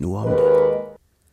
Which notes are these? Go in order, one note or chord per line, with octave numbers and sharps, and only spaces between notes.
D#2 G#3 A#4 B4